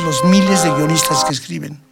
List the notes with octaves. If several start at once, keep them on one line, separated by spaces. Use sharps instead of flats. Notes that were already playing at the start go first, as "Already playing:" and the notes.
Already playing: C5 C6
G#3 C4 F4
G3 C4 D#4